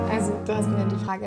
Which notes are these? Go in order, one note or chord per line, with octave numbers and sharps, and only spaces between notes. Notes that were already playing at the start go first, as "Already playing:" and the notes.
Already playing: F#2 D#3 F#3 A#3 C#4
A2 F3 G#3